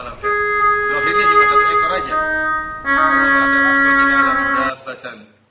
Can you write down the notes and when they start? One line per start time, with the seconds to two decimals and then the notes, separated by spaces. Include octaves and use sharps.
0.23 G#4
0.61 G#4
2.11 D#4
2.86 C#4
2.97 D#4
3.09 C#4
4.22 C4
4.34 C#4
4.54 C4